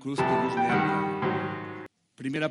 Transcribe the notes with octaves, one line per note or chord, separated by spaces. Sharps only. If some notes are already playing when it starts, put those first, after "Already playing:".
F2 C3 E3 G3 A5
A5
G5
G2 D#3 G3 F#5
G#2 D#3 F#3